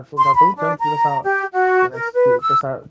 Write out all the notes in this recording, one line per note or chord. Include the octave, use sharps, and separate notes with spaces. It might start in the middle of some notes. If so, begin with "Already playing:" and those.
C6
B5
D4
A#5
G4
F#4
A#4
B4
E6